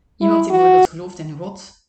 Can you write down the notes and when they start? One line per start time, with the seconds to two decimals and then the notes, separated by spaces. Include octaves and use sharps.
0.22 E4
0.50 F#4